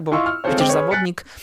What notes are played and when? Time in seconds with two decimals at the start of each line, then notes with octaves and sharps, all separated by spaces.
0.12 E4 F4 D#5 C6 C#6 E6
0.26 F6
0.44 C4 F4 G#4 A4 C5 C#5
0.56 G#3 C4 C5 G5 D6
0.69 G#4 B4 C#5
0.91 G#5 F#6 A6 B6 C#7